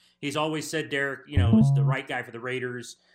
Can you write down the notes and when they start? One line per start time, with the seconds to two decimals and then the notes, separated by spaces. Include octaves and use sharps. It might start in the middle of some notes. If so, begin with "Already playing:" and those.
1.36 F#2
1.45 A2
1.53 A3
1.61 C#3